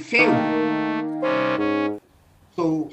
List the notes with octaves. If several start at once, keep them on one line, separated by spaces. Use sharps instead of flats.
D#3 A3 A#3 D#4
C3 G3 C#4 C5
G#2 C#4